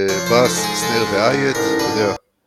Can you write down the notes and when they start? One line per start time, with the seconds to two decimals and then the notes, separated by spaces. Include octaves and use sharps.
0.08 F3 C#5
0.26 C5
0.33 G#2
0.45 A4
0.57 G#3
0.64 G#4
0.82 G#3 A4
1.06 G#2
1.31 G#2
1.55 A1 A#4
1.79 D3 B4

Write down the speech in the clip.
בס, סנר ואייט, אתה יודע,